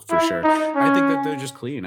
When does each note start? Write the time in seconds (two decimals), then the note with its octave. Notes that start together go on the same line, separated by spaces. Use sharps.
0.11 E4
0.43 D#4
0.76 C#4